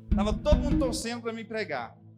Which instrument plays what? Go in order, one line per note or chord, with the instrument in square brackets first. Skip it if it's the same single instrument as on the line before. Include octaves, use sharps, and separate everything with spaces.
[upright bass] G#3
A#3
B3
D#4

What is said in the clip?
Tava todo mundo torcendo para mim pregar.